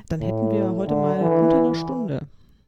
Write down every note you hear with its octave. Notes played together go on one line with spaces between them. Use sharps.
A2
D3
E3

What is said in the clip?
dann hätten wir heute mal unter einer Stunde.